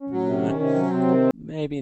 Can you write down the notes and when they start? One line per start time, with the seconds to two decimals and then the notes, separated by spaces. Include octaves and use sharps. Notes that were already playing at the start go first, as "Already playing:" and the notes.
Already playing: C#4
0.10 F#3
0.26 C3
0.42 D#3
0.59 C3 C#4
0.75 F#3
0.91 C3 C4
1.08 D#3